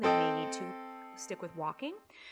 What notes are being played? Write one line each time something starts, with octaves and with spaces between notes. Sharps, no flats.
C4 A4 D#5 G5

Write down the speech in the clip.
They may need to stick with walking.